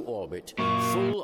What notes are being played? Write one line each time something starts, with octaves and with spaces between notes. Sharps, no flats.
F#2 A#2 A#3 C#6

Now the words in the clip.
orbit, full